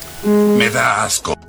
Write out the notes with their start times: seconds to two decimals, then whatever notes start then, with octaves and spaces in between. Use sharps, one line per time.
0.24 G#3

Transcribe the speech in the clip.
Me da asco.